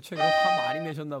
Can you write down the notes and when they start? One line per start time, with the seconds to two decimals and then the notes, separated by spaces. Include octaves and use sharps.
0.17 D#5 G5